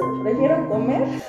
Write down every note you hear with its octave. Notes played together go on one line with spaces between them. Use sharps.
C3 C6
D#3
C3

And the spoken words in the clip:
prefiero comer